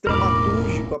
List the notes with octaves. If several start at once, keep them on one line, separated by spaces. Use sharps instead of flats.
E1 A2 A#4 B5 D6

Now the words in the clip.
dramatúrgico a